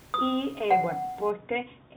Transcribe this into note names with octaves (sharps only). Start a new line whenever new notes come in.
D#6
F#5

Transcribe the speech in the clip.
y bueno, pues que